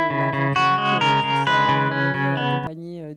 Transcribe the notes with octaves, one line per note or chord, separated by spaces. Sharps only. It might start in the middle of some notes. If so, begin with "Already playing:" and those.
Already playing: E4
C#3
C#3
C#3 F#4
G#3
C#3 A#4
C#3
G#3 B4
C#3
C#4
C#3
B3